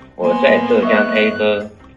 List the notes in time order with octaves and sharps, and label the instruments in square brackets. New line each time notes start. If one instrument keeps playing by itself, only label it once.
[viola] A#3 B3 [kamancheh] G#5 C6
[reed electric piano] D#5 E5 C#6 [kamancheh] F#6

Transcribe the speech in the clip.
我在浙江台州。